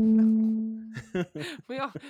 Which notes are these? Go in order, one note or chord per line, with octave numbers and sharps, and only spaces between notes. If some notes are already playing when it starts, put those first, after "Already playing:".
Already playing: A3